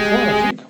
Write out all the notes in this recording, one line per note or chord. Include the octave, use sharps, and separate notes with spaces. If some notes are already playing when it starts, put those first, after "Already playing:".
Already playing: G#3 G4
G#4